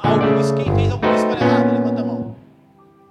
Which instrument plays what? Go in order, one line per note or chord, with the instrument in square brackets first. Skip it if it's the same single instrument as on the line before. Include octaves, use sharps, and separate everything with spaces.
[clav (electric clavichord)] A#2 D3 G#3 F#5 G#5
C#3 A3 D5
G1
A3 D#4 F#4 B4 C5 G5
A#2 B3 C#4